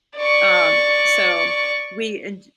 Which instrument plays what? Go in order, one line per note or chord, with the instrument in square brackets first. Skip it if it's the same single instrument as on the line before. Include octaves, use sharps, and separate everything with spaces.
[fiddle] D5 C#6